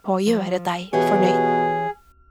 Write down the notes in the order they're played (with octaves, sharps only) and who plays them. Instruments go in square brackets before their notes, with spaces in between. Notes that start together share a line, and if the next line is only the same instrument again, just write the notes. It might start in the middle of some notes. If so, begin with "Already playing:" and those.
[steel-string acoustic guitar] F3
[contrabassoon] B2 [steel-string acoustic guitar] E3 G4 C#5 [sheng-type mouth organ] G#4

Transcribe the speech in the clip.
på å gjøre deg fornøyd.